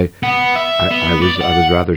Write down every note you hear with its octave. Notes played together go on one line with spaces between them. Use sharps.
B3
E5
B3
D5
F#5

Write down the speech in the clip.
I I, I was I was rather